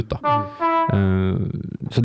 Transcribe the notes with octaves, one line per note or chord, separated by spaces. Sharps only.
D4
E4